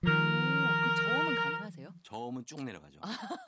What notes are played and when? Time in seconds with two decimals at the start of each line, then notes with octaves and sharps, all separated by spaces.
0.03 D#3 F3 A#4